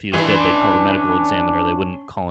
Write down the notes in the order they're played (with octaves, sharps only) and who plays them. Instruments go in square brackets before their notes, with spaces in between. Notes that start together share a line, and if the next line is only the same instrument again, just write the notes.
[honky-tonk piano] E3 [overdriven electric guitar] C#4 C6 [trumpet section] D4